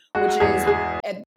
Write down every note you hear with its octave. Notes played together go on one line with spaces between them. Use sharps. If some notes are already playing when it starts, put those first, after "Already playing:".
G#3 F#4
E2 G#4
G#3 G#4